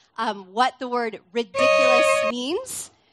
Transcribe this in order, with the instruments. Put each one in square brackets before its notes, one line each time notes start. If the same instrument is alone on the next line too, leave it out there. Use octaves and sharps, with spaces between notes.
[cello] C#5 D#5